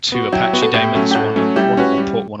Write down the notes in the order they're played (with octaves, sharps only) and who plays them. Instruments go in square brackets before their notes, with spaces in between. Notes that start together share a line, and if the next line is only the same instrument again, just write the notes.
[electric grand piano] B3 F#4
[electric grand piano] F#3 [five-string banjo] E4 G4
[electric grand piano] B3 F#4
[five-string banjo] A4
[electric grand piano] A2 [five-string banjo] E4 G4
[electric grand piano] F#3 A3 C#4
[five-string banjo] G4
[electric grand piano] A2 [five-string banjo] F#4 A4
[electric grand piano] F#3 A3 C#4
[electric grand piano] G3 [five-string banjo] E4 G4
[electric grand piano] C#4 F#4 B4
G3